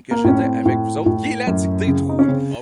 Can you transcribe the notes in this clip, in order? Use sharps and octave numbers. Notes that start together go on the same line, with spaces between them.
A#3
A2 C#4
C4
A2
A2
F#2
C#3
D#4
C#4
C#3 C4